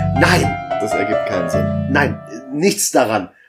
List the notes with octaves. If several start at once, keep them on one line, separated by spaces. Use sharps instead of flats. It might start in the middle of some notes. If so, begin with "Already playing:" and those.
Already playing: A1 G2 D3 F3 E5 F#5
F5 G5
F5 G5
E5 F#5
D#5 F5
D5 E5
C#5 D#5
F#2 D3 F3 G#3 D5 E5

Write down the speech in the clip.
Nein! Das ergibt keinen Sinn. Nein, nichts daran.